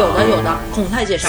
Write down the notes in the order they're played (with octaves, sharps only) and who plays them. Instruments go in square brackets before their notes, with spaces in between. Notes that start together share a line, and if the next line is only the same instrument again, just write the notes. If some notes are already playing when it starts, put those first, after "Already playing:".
Already playing: [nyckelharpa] G4
[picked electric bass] A2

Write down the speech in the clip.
有的有的，孔太介绍。